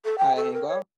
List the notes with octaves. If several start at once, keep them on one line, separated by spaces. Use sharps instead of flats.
A4
G5
A4
A#4
C#5